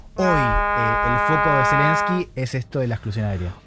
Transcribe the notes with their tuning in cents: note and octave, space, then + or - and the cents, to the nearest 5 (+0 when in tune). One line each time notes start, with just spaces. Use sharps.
G#3 -20